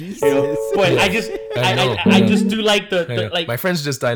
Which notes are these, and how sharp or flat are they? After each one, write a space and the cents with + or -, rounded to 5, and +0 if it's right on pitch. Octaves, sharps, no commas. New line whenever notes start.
A4 +5 C#5 +0
G3 +5 A#3 -20 A4 +0